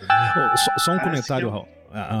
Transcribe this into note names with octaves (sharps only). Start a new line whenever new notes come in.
G5 G#5 E6 F#6 A6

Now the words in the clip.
Né? Oh, só, só, um parece comentário é...